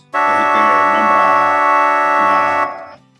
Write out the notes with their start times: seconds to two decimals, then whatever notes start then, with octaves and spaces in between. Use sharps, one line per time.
0.14 D4 F#4 C#5 E5